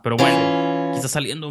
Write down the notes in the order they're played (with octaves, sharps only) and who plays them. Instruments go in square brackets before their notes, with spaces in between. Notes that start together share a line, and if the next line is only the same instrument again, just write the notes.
[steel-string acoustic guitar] E3 C#4 F4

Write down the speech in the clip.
Pero bueno, Sí. quizás saliendo